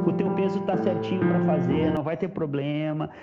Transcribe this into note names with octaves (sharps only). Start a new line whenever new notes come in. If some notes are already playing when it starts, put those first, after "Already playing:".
Already playing: A2 F3 G3
G3
A2
F3
F2 C3 D#3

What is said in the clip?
O teu peso está certinho para fazer, não vai ter problema.